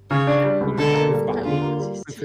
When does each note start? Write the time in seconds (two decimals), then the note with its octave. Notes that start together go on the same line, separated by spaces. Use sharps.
0.11 C#3 C#5
0.27 D4
0.44 G3
0.61 C#2
0.78 D3 A4
0.94 A#3
1.11 G3
1.29 E2
1.44 D3 F4
1.62 A#3
1.79 G3